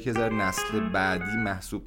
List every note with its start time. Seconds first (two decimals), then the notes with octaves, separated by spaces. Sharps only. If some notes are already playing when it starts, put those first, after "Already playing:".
0.16 G4
0.31 C5
0.58 G#4
0.69 A3
0.95 G#4
1.21 F#5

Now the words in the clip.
که ذره نسل بعدی محسوب